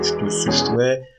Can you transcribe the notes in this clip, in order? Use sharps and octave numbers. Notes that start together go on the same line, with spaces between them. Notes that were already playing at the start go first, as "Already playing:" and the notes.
Already playing: E2 E3 G#3 F#4
E2 B2 G#3 C#4 G#4